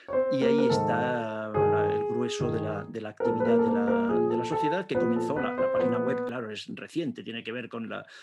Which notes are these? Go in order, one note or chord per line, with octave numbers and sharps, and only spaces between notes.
C#5
C4 C5
A#3 A#4
A#4
G#2 D#3 A4
G2 D#3 G#4
G2 D#3
A#4
A#2 F3 A4
B4
A#3 A#4
A4
A#3 A#4
A#3 A#4
A#2 F3 G#4
A4
A4
A#2 F3 B3 B4
A4
B3 B4
C4 C5
C5
A#2 F3 B3 B4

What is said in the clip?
y ahí está el grueso de la, actividad de la, sociedad que comenzó. La, página web, claro, es reciente, tiene que ver con la